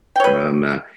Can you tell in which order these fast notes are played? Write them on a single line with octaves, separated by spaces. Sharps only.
G5 C#5 B4